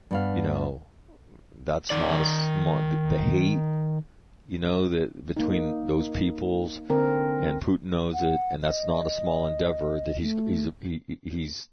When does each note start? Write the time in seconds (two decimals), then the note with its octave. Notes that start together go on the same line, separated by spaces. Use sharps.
0.11 G2 B3 F5
1.90 D#3 D5
5.37 A#3 D#4
6.89 D3 C4 A#4
8.14 F#5
8.63 D#5
10.22 A3